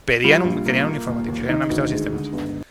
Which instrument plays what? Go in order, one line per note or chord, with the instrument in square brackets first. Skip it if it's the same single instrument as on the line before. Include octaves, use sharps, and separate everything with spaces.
[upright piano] G3 F4
A#1
A#3
A#3
D#2
D#2
D#3 D#4
D2
G#3
D3
G1